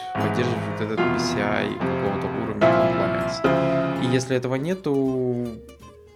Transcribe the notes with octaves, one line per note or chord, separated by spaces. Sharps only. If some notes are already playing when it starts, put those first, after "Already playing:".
Already playing: F#4 F#5
G#1 G#2 E3
F1 E2 B2 F4 F5
F1 F2 C3
C2 A#2 F3 E4 E5
D2 C#3 F3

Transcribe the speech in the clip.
поддерживать вот этот PCI какого-то уровня compliance. И если этого нету,